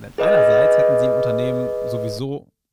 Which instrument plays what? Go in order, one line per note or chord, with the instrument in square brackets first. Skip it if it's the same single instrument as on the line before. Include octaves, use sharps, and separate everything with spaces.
[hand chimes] G#4 B4 D#5